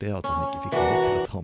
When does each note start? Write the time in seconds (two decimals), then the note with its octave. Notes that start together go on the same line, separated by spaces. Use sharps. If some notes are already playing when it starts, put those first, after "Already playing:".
0.24 C#4
0.72 E3 D4 F#4 A#4